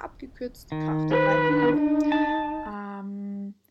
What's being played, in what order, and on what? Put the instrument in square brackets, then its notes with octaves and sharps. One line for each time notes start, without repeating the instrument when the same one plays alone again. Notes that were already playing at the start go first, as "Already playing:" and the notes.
[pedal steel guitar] D#3
[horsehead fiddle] B4 [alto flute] C5
[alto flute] D4
[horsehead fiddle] D#4
[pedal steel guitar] A5